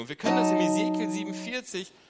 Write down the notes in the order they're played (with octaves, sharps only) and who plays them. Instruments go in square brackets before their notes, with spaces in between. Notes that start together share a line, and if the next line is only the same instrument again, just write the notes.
[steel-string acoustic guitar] F#3 D#4 D#5 A5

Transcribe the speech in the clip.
Und wir können das im Ezekiel 47,